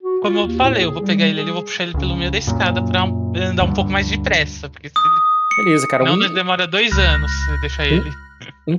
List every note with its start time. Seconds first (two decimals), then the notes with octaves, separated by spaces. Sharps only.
0.03 F#4
0.26 F4
0.44 D#2
0.62 A2
0.76 G#4
1.00 G3
1.14 G3
1.36 G#4
1.94 C#2 C#3
2.47 F#2 A#2
3.60 D2 G2 D3
4.96 D#6
5.51 C#7
6.91 C#2 B5 F6 F#6 A#6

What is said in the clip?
Como eu falei, eu vou pegar ele ali, eu vou puxar ele pelo meio da escada pra andar um pouco mais depressa. Porque se ele. Beleza, cara. Não, um... demora dois anos se deixar um... ele. Um